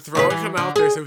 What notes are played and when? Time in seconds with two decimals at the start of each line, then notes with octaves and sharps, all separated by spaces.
0.15 D#2 C#3 B4
0.30 E3
0.57 D3
0.76 G#4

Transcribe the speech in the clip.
throwing him out there so